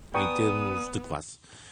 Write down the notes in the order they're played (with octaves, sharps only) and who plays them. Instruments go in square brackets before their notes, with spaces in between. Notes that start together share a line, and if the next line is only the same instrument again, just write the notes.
[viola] B3 [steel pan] B4 G5 C#6 [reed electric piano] D5 G#5 A#5 [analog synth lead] D#6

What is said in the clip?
em termos de classe.